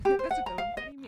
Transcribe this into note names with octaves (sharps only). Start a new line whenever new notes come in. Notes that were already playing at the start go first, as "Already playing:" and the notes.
G4
C5
F#5
A#5
F5
D#5